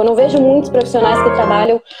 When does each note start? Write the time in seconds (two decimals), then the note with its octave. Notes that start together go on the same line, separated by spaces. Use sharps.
0.18 F2 C#3 G3 C#4 G#4 G#5
0.60 C3 G3 C#4
1.00 E2 E3 G#3 E4 A#4 A#5
1.14 C5 C6
1.28 C#5 C#6
1.42 F3 G#3 C5 C6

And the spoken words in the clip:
Eu não vejo muitos profissionais que trabalham